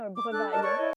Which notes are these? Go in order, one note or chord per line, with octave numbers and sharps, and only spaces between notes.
D6
D4 A4 F#6
A#4 D5 D#5 A5
C#5 D5 C#6
E4 C#5 D#5